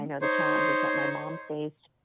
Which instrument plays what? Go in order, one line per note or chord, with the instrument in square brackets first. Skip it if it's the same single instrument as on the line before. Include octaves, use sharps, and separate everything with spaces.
[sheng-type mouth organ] D#4 C5 C#5